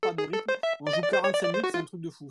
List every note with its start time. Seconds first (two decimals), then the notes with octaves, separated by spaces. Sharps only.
0.03 A4
0.18 G#4
0.33 A4
0.49 C5
0.63 E5
0.87 D5
0.93 D#5
1.04 D5
1.13 C5
1.24 C#5
1.34 D5
1.44 D5
1.54 C5
1.64 F#4
1.74 F4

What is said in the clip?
pas de rythme. On joue 45 minutes, c'est un truc de fou.